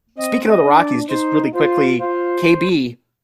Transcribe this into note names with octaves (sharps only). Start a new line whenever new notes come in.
C4 D#5
D#5
D4
D5
D#4 C5
F4 C5
F4 C5